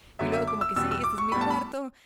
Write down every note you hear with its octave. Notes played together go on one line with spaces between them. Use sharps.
F#2 D3 F#3 B3 E5
E5
D6
E6
E2 B2 G3 B3 E6
E6
D6
C#6
A2 G3 B3 B5
A5
B5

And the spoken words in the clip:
Y luego como que sí, este es mi cuarto.